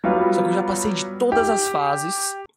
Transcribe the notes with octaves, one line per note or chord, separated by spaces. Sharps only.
F#3 G3 B3 F4
G4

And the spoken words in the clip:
Só que eu já passei de todas as fases.